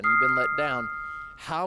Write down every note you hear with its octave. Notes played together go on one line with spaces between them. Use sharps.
D#6 F6 C7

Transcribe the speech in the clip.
and you've been let down, how